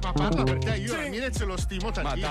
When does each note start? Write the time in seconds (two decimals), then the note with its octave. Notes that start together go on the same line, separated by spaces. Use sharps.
0.16 D3
0.23 G#3
0.31 E3
0.38 C3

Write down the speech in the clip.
Ma parla per te, io Ramirez lo stimo Ma tantissimo.